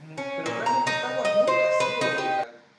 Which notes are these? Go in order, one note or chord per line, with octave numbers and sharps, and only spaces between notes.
C#4
A#2
A#5
D#4
D#5
C5
B4
D#4
G4